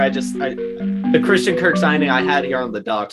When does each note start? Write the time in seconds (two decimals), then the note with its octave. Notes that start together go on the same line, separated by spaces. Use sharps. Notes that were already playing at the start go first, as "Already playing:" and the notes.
Already playing: G3
0.11 B3
0.35 F#4
0.58 A#4
0.80 G3
1.04 B3
1.27 F#4
1.50 B4
1.73 F#3
1.96 C#4
2.19 F#4
2.41 B4